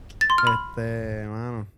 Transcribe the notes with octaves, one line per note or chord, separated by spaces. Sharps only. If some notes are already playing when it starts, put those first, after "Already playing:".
A6
C6
F6
B5